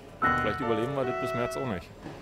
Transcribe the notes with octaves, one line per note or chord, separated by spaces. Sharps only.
D#2 B2 D3 F#5 E6 F#6 A#6
A4 D5 F5
F#4 E5